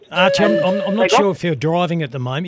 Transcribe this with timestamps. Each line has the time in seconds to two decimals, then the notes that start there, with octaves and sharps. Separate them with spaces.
0.16 C#5
0.43 D5
0.66 C#5